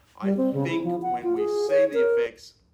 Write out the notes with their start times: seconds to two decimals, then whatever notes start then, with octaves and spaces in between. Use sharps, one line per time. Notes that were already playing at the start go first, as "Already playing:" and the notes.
0.22 G3
0.37 C4
0.54 C#3
0.67 E4
0.84 F3
1.02 F#5
1.23 F4
1.38 G#4
1.70 C#5
1.94 A#4